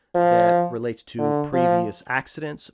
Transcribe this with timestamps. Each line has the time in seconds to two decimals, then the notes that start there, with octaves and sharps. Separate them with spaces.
0.15 F3
1.19 D3
1.54 F3